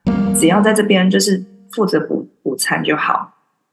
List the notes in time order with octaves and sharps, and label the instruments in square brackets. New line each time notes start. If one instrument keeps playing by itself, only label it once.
[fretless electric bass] G3 A#3